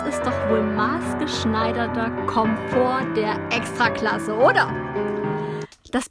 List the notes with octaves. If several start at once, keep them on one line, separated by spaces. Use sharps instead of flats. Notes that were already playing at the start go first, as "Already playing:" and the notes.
Already playing: E2 E5
D5
F#1
C#5
C#5
F#3 D5
B2
E2
F#1
F#3 D5
B2
G2
A1
A1 C5
E3
G2
A1
A1 C#5
E3
C3 G5
D2
G#3
D#3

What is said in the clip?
ist doch wohl maßgeschneiderter Komfort der Extraklasse, oder? Das